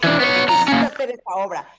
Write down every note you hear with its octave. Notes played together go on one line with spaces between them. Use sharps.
E3 D4
B3 C#5
F2 A#5
A#3 C#4